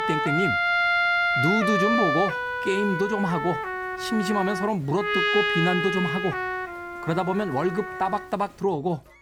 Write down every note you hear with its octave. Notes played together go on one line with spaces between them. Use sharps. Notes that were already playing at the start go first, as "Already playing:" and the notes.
Already playing: A4
F5
D5
B4
A4
F#4
F#4
G#4
F#4
F4
F#4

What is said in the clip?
땡땡님, 누드 좀 보고 게임도 좀 하고 심심하면 서로 물어뜯고 비난도 좀 하고 그러다 보면 월급 따박따박 들어오고